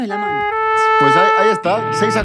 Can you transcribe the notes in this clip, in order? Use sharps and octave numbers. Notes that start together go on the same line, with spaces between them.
G#4
A4
A4